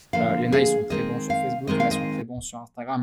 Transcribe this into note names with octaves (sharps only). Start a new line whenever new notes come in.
D3 F3 A#3 F5
G#4
D#3 G#3 C4 D#5
F5
D#3 G#3 C4 D#5
F5
D#5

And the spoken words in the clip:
Euh, il y en a, ils sont très bons sur Facebook, il y en a, ils sont très bons sur Instagram.